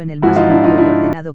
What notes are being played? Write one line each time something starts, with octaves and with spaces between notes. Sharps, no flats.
G#2 F3 E4 F#4
D#4 F4
D4 E4
D#4 F4
D4 E4